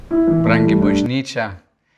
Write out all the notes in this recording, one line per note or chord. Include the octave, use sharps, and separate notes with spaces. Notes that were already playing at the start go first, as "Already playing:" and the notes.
E4
E3
A3
G3
D4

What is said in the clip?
brangi bažnyčia.